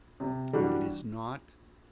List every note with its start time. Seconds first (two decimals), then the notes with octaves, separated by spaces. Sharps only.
0.20 C3
0.53 E3 G3 D4 F#4